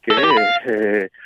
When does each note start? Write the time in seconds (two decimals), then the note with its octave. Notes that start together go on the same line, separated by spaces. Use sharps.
0.10 A4
0.17 C#5
0.24 G4
0.31 B5
0.37 F5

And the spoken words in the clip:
che eh,